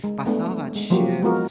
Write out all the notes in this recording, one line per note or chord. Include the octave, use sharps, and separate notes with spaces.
G#3
A3 B3 D4
G#3
F3 F#3 A#3 F#4 G4
G#3 A#3 B3 F4 F#4 A#4